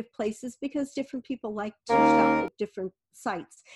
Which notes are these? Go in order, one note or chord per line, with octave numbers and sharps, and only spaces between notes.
D#2 A#3 C#4 D#4 A#4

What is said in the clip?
of places because different people like to shop at different sites.